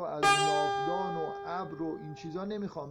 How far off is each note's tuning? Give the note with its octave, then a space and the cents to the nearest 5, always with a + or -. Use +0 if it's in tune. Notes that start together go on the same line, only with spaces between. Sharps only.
G4 +35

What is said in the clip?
از نافدان و ابر و این چیزا نمی‌خوام.